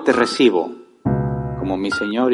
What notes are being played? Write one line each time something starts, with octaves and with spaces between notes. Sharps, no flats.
D#6
E6
C#2 B2 G#3 B3
F6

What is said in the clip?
te recibo como mi Señor